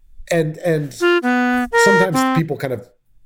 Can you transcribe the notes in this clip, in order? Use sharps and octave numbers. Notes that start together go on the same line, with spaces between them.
F4
B3
A#4
C4